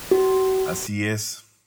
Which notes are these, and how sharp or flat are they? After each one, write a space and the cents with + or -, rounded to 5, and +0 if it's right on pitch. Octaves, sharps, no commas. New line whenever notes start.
F#4 +40